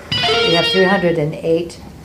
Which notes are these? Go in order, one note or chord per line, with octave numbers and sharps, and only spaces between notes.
B5
B4
F5
A4
A#4